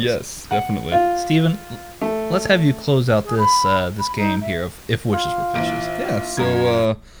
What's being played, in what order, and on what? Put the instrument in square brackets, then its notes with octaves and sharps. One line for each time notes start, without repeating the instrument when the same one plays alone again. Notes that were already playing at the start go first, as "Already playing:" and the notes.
[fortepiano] F#5
F4
A3
[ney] G#4
B5
B5
D#4
E5
[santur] F4
[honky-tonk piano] A#1 E3 D7
F#2 G#6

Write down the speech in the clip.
Yes, definitely. Steven, let's have you close out this uh this game here of if wishes were fishes. Yeah. So uh,